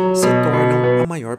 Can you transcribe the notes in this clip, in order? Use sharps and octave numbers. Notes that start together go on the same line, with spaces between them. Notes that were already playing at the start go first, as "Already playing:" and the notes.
Already playing: F#3
B2
B2
B3